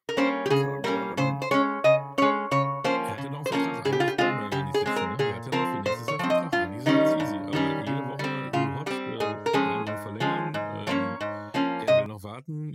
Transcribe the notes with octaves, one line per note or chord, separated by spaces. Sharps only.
A#4
G3 A#3 C#4 C5
G4
C#3 G#4
G3 A#3 C#4 A#4
C#3 C5
C5
G#3 C#4 C#5
C#3 D#5
G#3 C#4 C#5
C#3 C#5
F3 A#3 C#4 C5
C#3
C5
F3 A#3 C#4 A#4
C#3 G#4
G4
F4
G4
G#3 C4 F4
C#3 G4
G#4
G#3 C4
A#4
A#2 G#4
F3 C4 A#4
A#2 C5
C#5
F3 C4
D#5
G2 F4
D#3 G3 C#4 D#4
G2
D#3 G3 C#4
C#3
G3 C4
C#3 F4
G3 C4 G4
G#2 G#4
A#4
F3 G#3 C#4 G#4
G#2
F3 G#3 C#4
G#2
F3 A#3 C#4 C#5
G#2
F3 A#3 C#4
C3 D#5